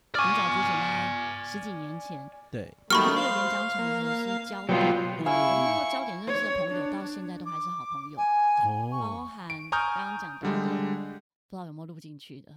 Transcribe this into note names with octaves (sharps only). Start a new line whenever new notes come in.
D5 G#5 C#6 D6 F6
D#3 F#3 G3 A3 A#3 B5 C#6 F6
C5 F5
A#3
B2 F#3 G3 B3 F4 G5
E4 F5 G#5 C#6 E6
C#5
D4
D6
G#5
C#6
D7
G#5 A#5 C#6 D#6 F6 G6
D3 G3 G#3